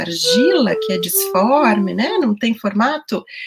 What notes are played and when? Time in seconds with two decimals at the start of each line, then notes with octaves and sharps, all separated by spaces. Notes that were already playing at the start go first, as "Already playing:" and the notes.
0.25 B4
0.69 B4
0.73 A4
1.14 G4
1.57 F4
2.03 F#4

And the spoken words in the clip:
argila, que é disforme, né, não tem formato,